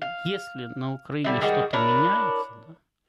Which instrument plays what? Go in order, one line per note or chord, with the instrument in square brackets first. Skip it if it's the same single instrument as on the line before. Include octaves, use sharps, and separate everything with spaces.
[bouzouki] F5
D3 G3 E5
D#3 G3 G#3 F#4
D4 E4 A#4 C#5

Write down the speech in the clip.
если на Украине что-то меняется, да,